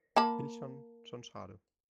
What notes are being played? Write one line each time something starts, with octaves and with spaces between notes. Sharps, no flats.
A#3 A5 B5